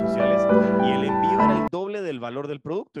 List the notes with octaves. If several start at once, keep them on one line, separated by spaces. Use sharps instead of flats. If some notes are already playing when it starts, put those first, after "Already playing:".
Already playing: A2 E3 G3 E5
D5
A2 G3 B4
G5
A5
D3 A3 B5